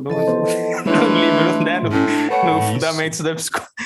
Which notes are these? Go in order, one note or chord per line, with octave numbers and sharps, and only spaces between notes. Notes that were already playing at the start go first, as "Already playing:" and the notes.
E3 F3 A4 D#5 A5
B3 C5
E3 G#3 A3 D4 E4 C#5 E5 C6
A2 C#4
D4
A3 B4 C#5 F#5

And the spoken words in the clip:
no, no, no livro, né? No, no Fundamentos da, Psico,